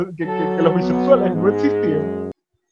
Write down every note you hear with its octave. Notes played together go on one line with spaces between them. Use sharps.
F#3 A4
B3
G#2 G#3
F#2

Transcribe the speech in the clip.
que, que, los bisexuales no existían,